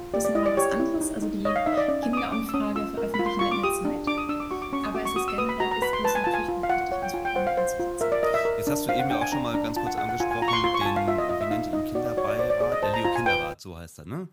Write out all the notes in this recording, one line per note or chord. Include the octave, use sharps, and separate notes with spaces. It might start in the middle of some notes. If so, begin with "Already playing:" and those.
Already playing: F4
G4 D5
D5
E4 D#5
D5
G4 C#5
E4
D#4
D#4
C#5 D#5
F5
D#4 E5
D#5
D5
C#4 D5
G#5
C#4 D#6
D6
C#4 D6
E6
C#4 D#6
F4 E6
A#4
B5
F4
C6
F4 C#6
D6
G4 D#6
D4
D4 D6
D#6
D4 E6
D6
F#4 C#6
D6
C#4 C#6
D#6
F#4 D6
C#6
F#4 D#6
E6
B4 D#6
B5
F#4 A#5
A#5
B4 B5
C6
B4 A5
G#5
F4 A5
G#5
F4
F5
F4 F#5
F#5
C#5 F#5
G5
F4 G#5
G5
C5 F#5
F5
C5
F4
A#4 E5
D5
A#4 D#5
E5
A#4
D4
C5 F5
F#5
D4 G5
G#5
D4 A#5
D4 A#5
F4 A5
F#5
G#4 F#5
F#5
F4 G#5
G#5
F4 A#5
C#6
C6
F4 C6
C#6
G#5
F4 A5
F5
F4 E5
D#5
F4 D#5
E5
D#4 F5
D#4 D#5
F#4 D5
D5
F#4 C#5
D5
C5 D5
D5
G#4 D5
D#5
C5 A5
A#5
F4 A#5
G#5
B4 G5